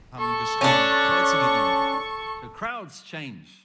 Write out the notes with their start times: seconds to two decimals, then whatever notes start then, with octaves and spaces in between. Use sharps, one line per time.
0.18 A4 C#6
0.61 C#4 D4